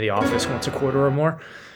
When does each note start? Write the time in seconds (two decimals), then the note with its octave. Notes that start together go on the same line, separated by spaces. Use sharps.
0.16 B4
0.21 F#1 E2 B2 B3 C#4 C#5
0.31 B4
0.40 E4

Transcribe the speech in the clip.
the office once a quarter or more.